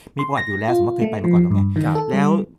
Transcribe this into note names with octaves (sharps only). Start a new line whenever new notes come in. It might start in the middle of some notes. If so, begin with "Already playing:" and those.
C6
A#6
F4
A3
F3
G2
D#3
A4
G3